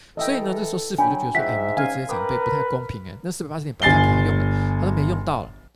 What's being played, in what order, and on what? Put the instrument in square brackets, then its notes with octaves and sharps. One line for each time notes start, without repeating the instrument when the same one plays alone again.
[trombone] E3 [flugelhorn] A4 [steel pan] D#5 E5 G5
[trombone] F#3 [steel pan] D4 G5 B5 [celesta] G#5
[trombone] G#2 [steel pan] F4 F#5 G5 [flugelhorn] E5 [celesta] B6
[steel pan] C#4 F5 G#5
[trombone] A#4 [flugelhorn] B4 [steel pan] G5 D6 D#6
[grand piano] G1 G#5 A6 C7 G7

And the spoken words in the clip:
所以呢，这时候市府就觉得说，哎，我们对这些长辈不太公平，哎，那四百八十点本来是要给他用的，他都没用到了。